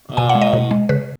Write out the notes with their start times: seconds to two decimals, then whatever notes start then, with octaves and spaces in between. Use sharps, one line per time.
0.17 B2 G#5
0.29 F#5
0.35 G#3
0.41 D#5
0.53 B2
0.71 G#3
0.89 C#3 B4